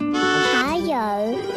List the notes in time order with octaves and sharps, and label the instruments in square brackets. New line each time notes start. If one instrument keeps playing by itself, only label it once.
[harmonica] F#4 A4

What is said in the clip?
还有，